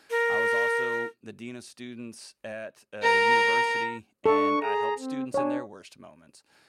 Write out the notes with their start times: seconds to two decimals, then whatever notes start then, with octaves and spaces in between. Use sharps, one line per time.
0.10 A#4
3.02 A#4 A#5
4.26 D4 A4 C#6
4.61 G#4 A#5
4.98 C4
5.34 D4 C#5 G#5